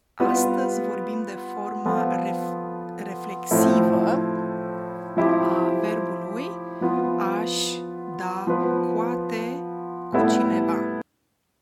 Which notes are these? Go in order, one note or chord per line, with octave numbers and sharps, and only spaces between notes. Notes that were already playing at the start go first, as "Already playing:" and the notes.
G3 B3 F4 B4
F3 B3 F4 A4
A2 F3 C4 E4 A4
F3 C4 E4 G4
F3 B3 F4
F3 B3 F4 B4
A2 G3 B3 E4 A4